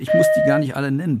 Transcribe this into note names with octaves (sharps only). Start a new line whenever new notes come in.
D#5